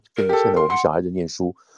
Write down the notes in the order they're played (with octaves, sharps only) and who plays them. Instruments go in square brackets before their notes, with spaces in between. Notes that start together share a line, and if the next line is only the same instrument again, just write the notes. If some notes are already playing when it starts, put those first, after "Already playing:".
[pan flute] A#4
[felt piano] G4 A4
C6
[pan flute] F#5 [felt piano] C6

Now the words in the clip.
跟现在我们小孩子念书